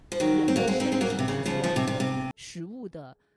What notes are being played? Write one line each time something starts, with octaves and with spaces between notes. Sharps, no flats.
F3
D#3 F#3
C4
F#3 A#3
G#3 C4
C4 D#4
G#3 C4
F#3 A#3
C#3
C3
C#3
C#3 F3
C#3 F3
C3
C3
C3